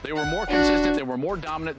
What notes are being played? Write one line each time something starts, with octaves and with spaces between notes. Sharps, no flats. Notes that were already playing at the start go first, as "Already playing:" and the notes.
F#5
D4 F#4